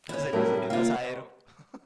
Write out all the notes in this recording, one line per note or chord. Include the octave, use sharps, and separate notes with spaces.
C#4 E4
A2 F#3 G3 A#4
G3
A#3 F4 F5